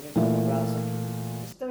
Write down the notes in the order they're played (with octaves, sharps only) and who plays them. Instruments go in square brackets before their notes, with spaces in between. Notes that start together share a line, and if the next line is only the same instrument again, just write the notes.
[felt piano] A#2 E3 A3